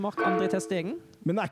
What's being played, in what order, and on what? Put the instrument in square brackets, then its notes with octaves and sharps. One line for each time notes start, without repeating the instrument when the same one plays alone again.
[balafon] E4 A4 F5